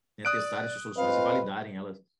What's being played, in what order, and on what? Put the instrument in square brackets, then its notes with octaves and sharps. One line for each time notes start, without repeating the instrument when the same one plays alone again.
[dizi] D5 [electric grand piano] D#6 F#6 D7
[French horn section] F2 C4 D#5 [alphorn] B4 [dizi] F5